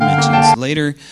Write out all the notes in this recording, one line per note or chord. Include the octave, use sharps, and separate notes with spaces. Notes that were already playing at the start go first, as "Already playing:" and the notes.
Already playing: D3 F5 G5
A#3
G5 A5